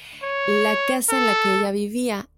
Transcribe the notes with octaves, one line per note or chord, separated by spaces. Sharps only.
C#5
A4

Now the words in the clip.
la casa en la que ella vivía.